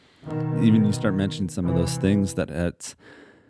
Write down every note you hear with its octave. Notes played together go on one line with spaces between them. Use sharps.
B2 D#3
C3 E3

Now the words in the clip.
Even you start mentioning some of those things that it's